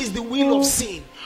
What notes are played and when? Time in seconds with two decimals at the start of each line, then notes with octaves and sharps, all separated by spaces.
0.37 C#4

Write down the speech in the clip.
is the will of sin.